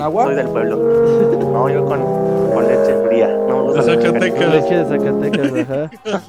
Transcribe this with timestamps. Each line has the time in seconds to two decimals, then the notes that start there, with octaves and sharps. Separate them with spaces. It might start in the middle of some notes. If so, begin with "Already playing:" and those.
0.11 E3 G#3 E4 G#4
0.69 C#3 E3 A#3
1.28 C#3 G3 A#3 C#4 G4
1.88 C3 E3 G3 C4 G4
2.46 G#3 E4 A#4 C#5
3.05 G#3 C4 E4 A#4 C#5
3.64 A#2 G3 A#3
4.23 A#3 E4 G4 C#5
4.82 C3 F3 G#3 C#4